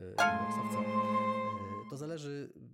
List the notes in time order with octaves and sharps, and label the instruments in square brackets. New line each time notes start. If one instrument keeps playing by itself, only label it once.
[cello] A2 G#3 [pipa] A4 F5 G#5 [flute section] C6
[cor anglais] C5